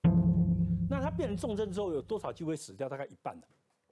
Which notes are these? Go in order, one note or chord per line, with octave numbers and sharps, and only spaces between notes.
G1 C#2 E3 F3